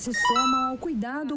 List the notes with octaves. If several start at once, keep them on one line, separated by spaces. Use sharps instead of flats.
A#6
B5
E6